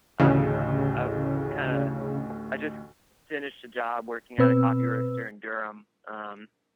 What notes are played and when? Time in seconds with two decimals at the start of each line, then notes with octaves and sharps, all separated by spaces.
0.20 A1 D2 A2 C#3
4.38 B2 C4 B4 E6